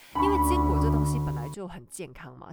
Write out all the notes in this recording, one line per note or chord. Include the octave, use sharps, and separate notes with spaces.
D2 C#4 D4 B5 C#6